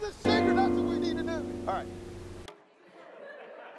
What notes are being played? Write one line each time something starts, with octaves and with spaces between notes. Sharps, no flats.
F#2 A3 B3 C#4 D4 F4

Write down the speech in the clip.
the singer, that's what we need to do. All right.